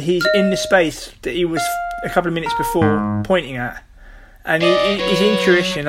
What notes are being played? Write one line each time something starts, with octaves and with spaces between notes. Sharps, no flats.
D#5 F6
F5
A#4
G#2
D5 D#5 F5 G#5
F#3 B4 C#5